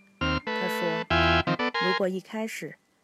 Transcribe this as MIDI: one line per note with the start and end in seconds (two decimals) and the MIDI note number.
0.21 0.38 39
0.21 0.38 60
0.21 0.38 89
0.47 1.02 57
0.47 1.02 71
1.11 1.41 40
1.11 1.41 65
1.11 1.41 76
1.11 1.41 79
1.11 1.41 80
1.47 1.54 51
1.47 1.54 53
1.47 1.54 60
1.59 1.69 59
1.59 1.69 69
1.59 1.69 74
1.74 1.98 70
1.74 1.98 80
1.74 1.98 84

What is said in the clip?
他说：“如果一开始